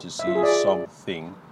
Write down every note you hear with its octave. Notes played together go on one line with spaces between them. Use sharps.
E5
F4
G#4
D5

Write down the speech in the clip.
to see something